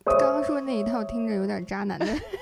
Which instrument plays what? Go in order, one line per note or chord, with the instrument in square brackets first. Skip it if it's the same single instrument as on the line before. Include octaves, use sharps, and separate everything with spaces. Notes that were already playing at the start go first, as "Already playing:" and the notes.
[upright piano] C5 C#5 E5 D#6